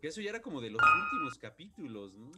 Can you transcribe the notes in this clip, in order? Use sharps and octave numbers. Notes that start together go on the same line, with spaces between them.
D#6 F6 D#7